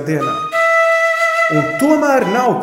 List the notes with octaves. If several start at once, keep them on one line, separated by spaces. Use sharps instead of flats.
D#6
E5
B5